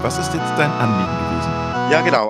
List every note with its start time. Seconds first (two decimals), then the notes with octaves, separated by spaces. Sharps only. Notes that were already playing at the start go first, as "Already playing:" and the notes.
Already playing: E2 C#3 F#3
0.15 F#5
0.37 B2 F#3 A3 D#4 F#5
0.60 E5
0.82 D#5
1.05 E2 B2 G#3 E5
1.73 B2 F#3 B3 F#5